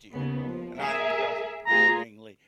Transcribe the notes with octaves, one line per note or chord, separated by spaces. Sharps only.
D#2 C#3 B3
F3
G#4 A#4 E5
A3 F4 G#4 A#5